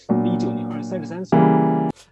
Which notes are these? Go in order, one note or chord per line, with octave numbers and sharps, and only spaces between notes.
A#2 F#3 B3 D4
C#3 E3 G3 A#3